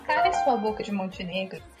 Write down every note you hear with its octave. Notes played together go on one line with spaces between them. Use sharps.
C5
F5
C6
G5